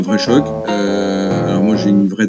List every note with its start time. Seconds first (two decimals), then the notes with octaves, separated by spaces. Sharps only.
0.08 C#4
0.26 D#2 A2 A3 G5
0.68 F3 F4 F5 A#5
0.87 F2
1.30 A#2 D#3 F3
1.74 A#2 F#3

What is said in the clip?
vrai choc. Euh, alors moi j'ai une vraie